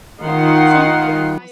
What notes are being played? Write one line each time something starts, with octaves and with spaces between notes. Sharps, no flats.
D#3 D#4 F4 F#5 C6